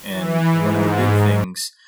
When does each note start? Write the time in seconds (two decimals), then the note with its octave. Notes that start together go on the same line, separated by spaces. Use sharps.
0.10 E3
0.51 G#2